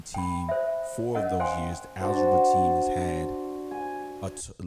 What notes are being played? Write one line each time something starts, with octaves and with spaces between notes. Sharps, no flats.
G5 B5
C5 E5
C#4 A#4 D#5 F#5
C5 F5 G5 G#5 C6
D4 F#4 C5
G#5